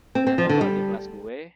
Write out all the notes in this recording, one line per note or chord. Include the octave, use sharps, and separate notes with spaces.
C4
C4
F3
D3
G3